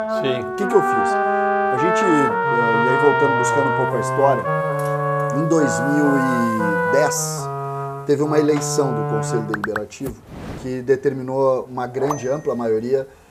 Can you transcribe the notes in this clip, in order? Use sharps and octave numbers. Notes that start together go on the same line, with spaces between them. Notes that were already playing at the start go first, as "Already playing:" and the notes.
Already playing: A3
F#4
B3
A#3 G4
B3
A#3
G#3
G#3
A3 A4
A#3
F#3 A#4
C#3
C#3
C#3
C#3
C3
A#2
B2
A#2
B2
C3
C5
D#3 C#5
D#3
D3
C#5
E3
C5
F3 B4
F3
E3
D#3
D#3
C#3
C#3
D3